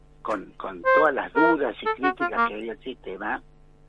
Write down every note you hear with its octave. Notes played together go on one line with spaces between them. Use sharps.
C5
A#4
A4
F#4
F4
A#3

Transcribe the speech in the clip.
con, con todas las dudas y críticas que hay al sistema,